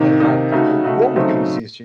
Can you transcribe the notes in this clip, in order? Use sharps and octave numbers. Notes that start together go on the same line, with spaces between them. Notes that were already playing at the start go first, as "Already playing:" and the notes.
Already playing: C3 D#3 A#3 D#4
C3 D#3 A#3 D#4
C#3 A3 D#4 F#4
C#3 A3 D#4 F#4
C#3 F#3 A3 C4 D#4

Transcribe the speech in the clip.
Exato. Então, como que não existe?